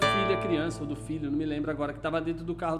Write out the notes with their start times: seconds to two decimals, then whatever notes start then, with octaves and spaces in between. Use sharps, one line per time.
0.02 A2 D5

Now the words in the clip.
filha, criança, ou do filho, não me lembro agora, que estava dentro do carro